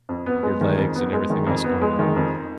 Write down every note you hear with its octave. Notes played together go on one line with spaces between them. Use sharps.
F2
B3
G#3
D#3
F2
B3
G#3
D#3
F2
B3
G#3
D#3
F2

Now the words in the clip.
your legs and everything else going on.